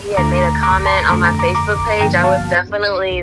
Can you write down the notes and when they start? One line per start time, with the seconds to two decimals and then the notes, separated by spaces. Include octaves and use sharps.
0.17 D2 D3 A3 A#5 D6
0.63 A#5 D6
0.86 A5 C6
1.09 F2 D3 A3 A#5 D6
1.24 A#5 D6
1.39 A#5 D6
1.55 A#5 D6
2.00 G2 D3 F3 A#3 G5 A#5
2.24 F5 A5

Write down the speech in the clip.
he had made a comment on my Facebook page, I was definitely